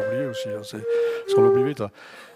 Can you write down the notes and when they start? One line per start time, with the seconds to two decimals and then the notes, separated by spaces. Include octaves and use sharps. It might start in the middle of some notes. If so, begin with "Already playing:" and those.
Already playing: C5
0.79 A#4
1.26 G4